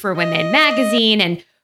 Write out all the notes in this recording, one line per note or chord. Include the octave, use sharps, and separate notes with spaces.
D#5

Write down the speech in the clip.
for Women magazine, and